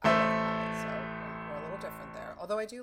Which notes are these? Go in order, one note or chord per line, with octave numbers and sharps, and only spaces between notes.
A1 A3 C5 E5